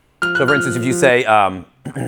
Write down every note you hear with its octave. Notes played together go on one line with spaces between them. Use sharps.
F3 F6
F#6
F6
F3
F3